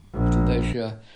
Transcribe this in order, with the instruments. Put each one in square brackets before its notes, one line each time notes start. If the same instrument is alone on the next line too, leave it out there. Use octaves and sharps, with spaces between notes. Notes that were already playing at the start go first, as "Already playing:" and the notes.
[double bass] A#1